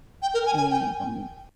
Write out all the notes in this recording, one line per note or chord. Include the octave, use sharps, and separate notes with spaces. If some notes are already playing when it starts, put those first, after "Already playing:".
G5
A#4
G#5
G#5
G5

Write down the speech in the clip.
eh, con